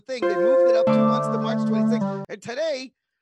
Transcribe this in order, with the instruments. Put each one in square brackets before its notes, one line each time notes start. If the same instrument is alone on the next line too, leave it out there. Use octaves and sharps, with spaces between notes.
[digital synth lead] F4 [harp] C5
[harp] D3 D6 [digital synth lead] A3
[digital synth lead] G3